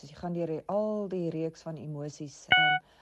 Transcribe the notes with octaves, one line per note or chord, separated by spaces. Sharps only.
F#5